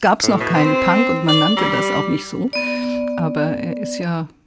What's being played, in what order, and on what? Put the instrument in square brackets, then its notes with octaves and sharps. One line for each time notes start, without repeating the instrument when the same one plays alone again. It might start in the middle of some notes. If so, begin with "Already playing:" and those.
[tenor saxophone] A2
B2
C4
D5
G3
[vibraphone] B3 D5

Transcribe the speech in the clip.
gab es noch keinen Punk und man nannte das auch nicht so. Aber er ist ja